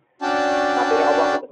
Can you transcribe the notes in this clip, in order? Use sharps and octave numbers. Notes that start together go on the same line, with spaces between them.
C#4 D4 F#4 D5 G5 A5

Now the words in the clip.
Tapi Allah ngutus